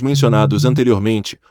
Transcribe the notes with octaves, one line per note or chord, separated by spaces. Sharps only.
C#3
D3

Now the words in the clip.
mencionados anteriormente,